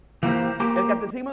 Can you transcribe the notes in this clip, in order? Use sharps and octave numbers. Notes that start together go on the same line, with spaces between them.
E3 A#3 G4 C5
A#3 G4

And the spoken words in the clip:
El catecismo